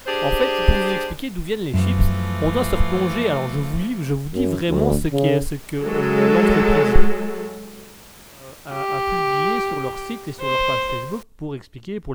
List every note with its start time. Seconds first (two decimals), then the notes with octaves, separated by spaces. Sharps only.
0.07 D4 G4 G#4 C5
1.74 F#2 E3 F3 A3
4.34 F#2
4.69 D2
5.11 C#3
5.81 F#3 G#3 A4
8.72 G4
10.42 C5